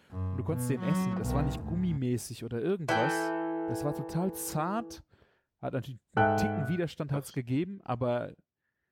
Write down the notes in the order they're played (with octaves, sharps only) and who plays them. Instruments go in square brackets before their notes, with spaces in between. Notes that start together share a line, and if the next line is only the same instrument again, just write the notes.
[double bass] F#2
B2
F#3
B1 D#3
D2 A2
[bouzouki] E3 A4 G5
[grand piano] G#2 A4 E5 G5 F#6